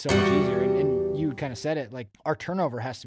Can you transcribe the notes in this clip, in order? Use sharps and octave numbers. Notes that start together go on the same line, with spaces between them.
E2 G3 F#4